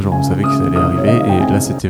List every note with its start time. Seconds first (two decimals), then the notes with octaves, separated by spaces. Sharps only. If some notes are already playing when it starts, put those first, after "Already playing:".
Already playing: C#2
0.11 C#3 G#5
0.44 C#3 D#6
0.76 C2 D#6
0.96 C#5
1.07 D#3 D#5
1.18 F5
1.29 G5
1.40 C3 G#5